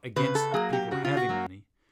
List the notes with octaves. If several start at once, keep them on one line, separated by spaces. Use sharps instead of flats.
C#3 B4
A4
F#3 A#3 G#4
G4
C#3 F#4
F4
F#4
F#3 A#3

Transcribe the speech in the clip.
against people having money,